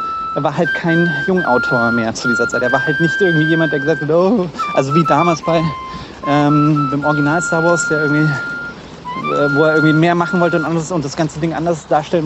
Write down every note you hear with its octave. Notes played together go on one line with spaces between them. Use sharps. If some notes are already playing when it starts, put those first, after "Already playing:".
Already playing: E6
G6
G6
G6
F6
F6
F6
G6
E6
D6
E6
E6
D6
C6
C6
E6
E6
F6
B5
C6
D6
E6
F6
F6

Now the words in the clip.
er war halt kein Jungautor mehr zu dieser Zeit. Er war halt nicht irgendwie jemand, der gesagt hat, oh, also wie damals bei ähm, dem Original Star Wars, der irgendwie äh, wo er irgendwie mehr machen wollte und, anderes, und das ganze Ding anders darstellen